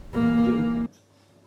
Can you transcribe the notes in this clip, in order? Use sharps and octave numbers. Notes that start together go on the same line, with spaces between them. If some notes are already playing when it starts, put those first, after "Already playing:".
E3 A#3